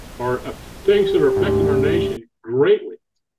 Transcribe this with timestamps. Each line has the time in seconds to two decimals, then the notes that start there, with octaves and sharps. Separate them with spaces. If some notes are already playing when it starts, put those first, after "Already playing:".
0.85 G4
1.36 D2 G#2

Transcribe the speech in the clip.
are uh, things that are affecting our nation greatly.